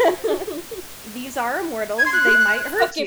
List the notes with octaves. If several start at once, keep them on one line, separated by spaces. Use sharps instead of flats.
G#6
C6
F#6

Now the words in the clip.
These are immortals. They might hurt you.